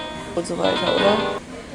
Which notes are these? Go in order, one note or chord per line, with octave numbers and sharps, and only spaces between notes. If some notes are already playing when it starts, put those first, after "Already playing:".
Already playing: D#4
D4 E4
D#4 F4
D4 E4
G2 D#3 G#3 B3 D#4
D#4
D4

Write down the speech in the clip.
und so weiter, oder?